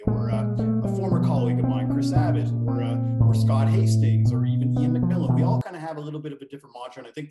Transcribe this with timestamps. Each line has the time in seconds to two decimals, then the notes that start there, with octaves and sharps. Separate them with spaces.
0.07 A#2 G#3
0.33 G#3
0.59 A3
0.85 G3
1.11 B2 F3
1.37 B3
1.64 C4
1.90 C#4
2.16 A#2 D4
2.68 C4
3.20 A2
4.25 B2
4.76 B3
5.03 F3
5.28 B2 E3